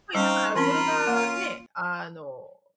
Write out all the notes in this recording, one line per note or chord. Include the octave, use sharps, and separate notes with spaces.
G3 C4 C#4 D#4 F5 C#6
E3 C4 C#4 F4 A#4 B5 C6
A#3 C#4 F5